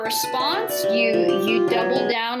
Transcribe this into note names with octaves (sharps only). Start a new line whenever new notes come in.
A5
B4
E5
F#4
D5
G3
F3
G4
F4
F#3
B3
G#3